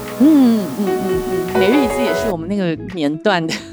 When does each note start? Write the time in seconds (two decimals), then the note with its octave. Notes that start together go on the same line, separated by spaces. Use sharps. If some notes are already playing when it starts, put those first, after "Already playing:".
Already playing: B1 B2 G#3 B3
0.87 F#4
1.09 F#4
1.32 F#4
1.55 F#4 B4
1.72 G#4 C#5
1.90 G#4 C#5
2.07 B4 E5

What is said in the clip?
嗯嗯嗯嗯，每日一字也是我们那个年段的。